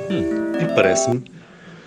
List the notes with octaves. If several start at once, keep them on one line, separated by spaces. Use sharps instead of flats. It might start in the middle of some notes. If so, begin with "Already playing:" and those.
Already playing: G4 D5
E4
A3
C4 D5
E5
G4
G5